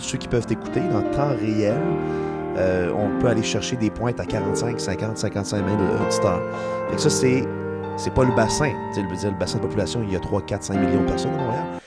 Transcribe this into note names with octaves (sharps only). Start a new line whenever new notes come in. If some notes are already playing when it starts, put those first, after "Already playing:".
Already playing: C2 A#2 F3
A2 G3
D#4
F4
D4
D#2 D#3 G3 F4
G4
F4
D#4
F2 C3 F3 G4
F2 D#3 G3 A4
A#4
A4
A2 F3 A4
A#4
C5
C5
G2 D#3 G3 A#4
A4
A#4
A4
A#4
A5
A2 G3 A5
A#5
A5
A#5
D#2 D#3 G3
A#5
F2 C3 F3 F5
G5
A5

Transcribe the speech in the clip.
ceux qui peuvent t'écouter, dans temps réel, euh, on peut aller chercher des pointes à 45, 50, 55 000 auditeurs. Fait que ça, c'est. C'est pas le bassin. Le bassin de population, il y a 3, 4, 5 millions de personnes à Montréal.